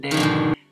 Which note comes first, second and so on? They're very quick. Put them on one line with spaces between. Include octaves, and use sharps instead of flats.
D#3 F2 D3 B2 G#2